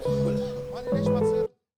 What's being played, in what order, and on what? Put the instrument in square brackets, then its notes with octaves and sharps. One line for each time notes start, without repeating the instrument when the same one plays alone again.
[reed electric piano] D2 C#3 G#3 B4
B4
G#2 E3 G#3 C#5
B4
A4